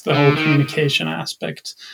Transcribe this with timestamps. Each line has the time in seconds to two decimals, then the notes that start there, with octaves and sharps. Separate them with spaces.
0.14 D3
0.36 D#3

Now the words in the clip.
the whole communication aspect